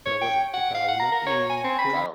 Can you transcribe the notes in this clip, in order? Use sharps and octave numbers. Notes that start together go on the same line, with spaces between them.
C#5
G5
F#5
F5
F#5
A#5
A#4
C#5
G#5
C4
B5